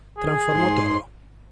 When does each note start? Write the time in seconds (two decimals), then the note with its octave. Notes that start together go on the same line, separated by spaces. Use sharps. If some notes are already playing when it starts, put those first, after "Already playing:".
0.18 G#4
0.53 G#2 C6